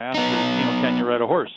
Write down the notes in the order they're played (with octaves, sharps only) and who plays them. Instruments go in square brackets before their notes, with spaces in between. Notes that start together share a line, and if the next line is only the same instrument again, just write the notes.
[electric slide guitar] B3 D#4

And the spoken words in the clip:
to ask is, you know, can you ride a horse?